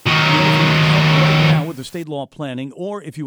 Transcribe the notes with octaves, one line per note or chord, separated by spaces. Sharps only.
D#3 F#3